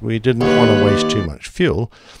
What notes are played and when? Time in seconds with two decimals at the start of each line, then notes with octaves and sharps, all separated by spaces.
0.41 D#2 B4 C#5
0.85 D5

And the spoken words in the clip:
We didn't want to waste too much fuel